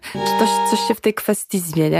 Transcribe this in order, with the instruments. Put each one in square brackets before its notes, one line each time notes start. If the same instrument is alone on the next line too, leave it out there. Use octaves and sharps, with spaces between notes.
[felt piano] G3 [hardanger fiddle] A#4 G#5